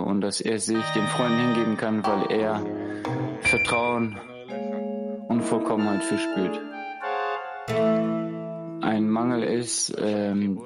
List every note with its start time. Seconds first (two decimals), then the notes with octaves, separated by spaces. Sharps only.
0.74 D#3 D5 D#5 G5 A#5 A#6
2.04 E4 F#4 G4 C#5 A#5
2.39 F2 G#2
3.05 C3 D#3 B3
3.45 D7
4.49 G#3 A#3 G#4 C#5 F5
5.32 A#3 D#4 E4
5.79 E4 A5 F6
6.32 A3 D4 G#4
6.71 G5
7.02 G#4 C5 C#5 F5 F#5 A5
7.68 E3 A3